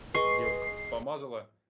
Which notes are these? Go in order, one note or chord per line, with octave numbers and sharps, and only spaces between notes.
G#4 B4 D#5 C6 C#6 C7